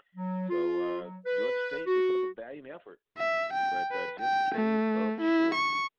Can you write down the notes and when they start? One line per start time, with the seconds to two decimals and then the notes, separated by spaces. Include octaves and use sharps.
0.15 F#3
0.49 F4
1.00 F#3
1.25 B4
1.87 F#4
3.18 E5
3.54 G5
3.91 B4
4.20 G5
4.55 A3
5.22 E4
5.55 C#6